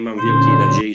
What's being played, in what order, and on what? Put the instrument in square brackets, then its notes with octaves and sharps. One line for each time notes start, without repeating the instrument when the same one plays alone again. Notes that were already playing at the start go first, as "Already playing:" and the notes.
[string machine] A#2 D3 C#4 [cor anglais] C5